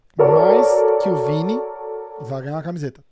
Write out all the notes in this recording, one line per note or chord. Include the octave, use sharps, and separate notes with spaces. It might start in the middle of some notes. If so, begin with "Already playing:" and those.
F#4 A4 A#4 C#5 D5